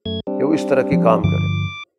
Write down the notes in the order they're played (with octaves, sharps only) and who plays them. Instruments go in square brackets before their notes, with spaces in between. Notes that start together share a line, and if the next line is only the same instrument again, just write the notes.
[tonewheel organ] F#2 A3 G#6
G3 C4 D4
[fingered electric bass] F3
[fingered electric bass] G2 D3 F3 [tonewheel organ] D6